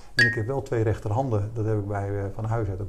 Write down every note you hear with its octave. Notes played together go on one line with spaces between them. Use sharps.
G#6 A#6